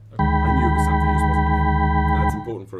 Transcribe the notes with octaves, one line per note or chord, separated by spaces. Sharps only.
D2 D#3 G#3 G5 B5